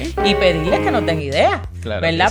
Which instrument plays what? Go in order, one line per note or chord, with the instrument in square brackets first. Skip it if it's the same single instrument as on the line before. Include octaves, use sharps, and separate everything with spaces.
[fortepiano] G#3 G4 [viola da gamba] F#4 C#5
[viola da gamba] D3 G#3 D#4 [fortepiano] C5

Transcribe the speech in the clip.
y pedirles que nos den ideas, ¿verdad?